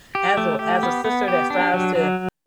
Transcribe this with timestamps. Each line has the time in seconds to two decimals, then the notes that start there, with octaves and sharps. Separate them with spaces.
0.15 G4
0.37 A3
0.59 G4
0.83 B3
1.05 B3
1.28 G4
1.50 D4
1.74 F#3
1.95 F#3